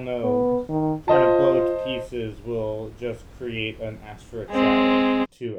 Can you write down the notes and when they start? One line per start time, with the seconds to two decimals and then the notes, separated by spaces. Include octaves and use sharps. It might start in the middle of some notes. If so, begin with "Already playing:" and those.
0.24 B3
0.69 D#3
1.08 F4 C5 D#5 A5
4.51 G#3 C4